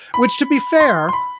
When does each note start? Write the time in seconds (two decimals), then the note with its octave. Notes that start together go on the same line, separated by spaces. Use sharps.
0.14 B5
0.80 C6
1.09 C6
1.13 B5